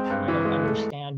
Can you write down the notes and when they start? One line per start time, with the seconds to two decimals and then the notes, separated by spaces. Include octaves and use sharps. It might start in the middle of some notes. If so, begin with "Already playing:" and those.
Already playing: G#3 C4
0.10 G2
0.28 E3
0.45 G#3
0.64 A3